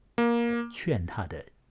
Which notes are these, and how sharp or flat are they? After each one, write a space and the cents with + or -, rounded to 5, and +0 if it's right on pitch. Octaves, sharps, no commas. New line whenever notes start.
A#3 +15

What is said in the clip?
呃，劝她的